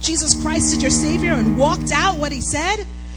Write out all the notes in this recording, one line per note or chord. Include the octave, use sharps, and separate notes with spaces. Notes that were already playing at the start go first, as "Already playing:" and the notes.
D#2 D#3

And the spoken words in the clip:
Jesus Christ as your Savior and walked out what He said,